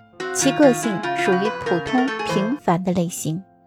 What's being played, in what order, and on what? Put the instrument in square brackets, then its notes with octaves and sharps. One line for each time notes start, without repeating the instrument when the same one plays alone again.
[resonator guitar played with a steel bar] C4 F#4
D#3 F4
D#3 F4
G#3 E4
C#3 F4
F4
C#3
F#4
F2 B4
C#3 A#4
A3 A4
A#4
A3 A4
G#4
E3 C5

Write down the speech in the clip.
其个性属于普通平凡的类型，